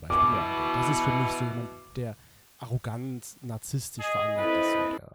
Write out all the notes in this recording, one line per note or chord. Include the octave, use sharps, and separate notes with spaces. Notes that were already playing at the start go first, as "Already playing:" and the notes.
B2 E3 D6
G#4 D#5
C4 E4 A4 B4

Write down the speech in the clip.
Beispiel bei Ja. einem Date. Das ist für mich so jemand, der arrogant, narzisstisch veranlagt ist, so, der